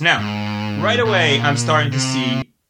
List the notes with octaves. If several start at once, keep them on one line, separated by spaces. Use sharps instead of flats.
G#2
A#2
C3